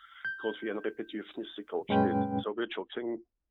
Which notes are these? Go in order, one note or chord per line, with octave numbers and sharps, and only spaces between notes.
G6
F#2 A#2 G#3 C#4 B4 G5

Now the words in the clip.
gerade für ihre Bedürfnisse gerade steht. Das habe ich jetzt schon gesehen,